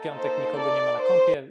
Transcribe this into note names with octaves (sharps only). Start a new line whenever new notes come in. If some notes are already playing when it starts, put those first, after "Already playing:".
Already playing: A#3 D#4 A4
C5
D5
C5